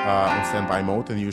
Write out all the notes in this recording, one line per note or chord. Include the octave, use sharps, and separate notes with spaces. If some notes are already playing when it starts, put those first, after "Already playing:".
Already playing: G3 C4 F4 G4
F3 A#3 D4